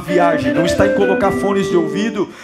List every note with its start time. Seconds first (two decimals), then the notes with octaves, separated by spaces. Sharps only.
0.08 D4 D5
0.20 D4
0.32 C4
0.44 D4 D5
0.54 E4 C5
0.65 D5
0.77 D4 C5
0.95 C4
1.00 B4
1.08 C4
1.12 B3
1.23 G4
1.29 B3
1.46 G3
1.70 A3
1.92 D4